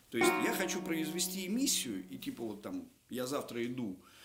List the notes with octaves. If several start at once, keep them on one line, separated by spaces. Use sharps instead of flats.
F#3 D#4 F4 F#4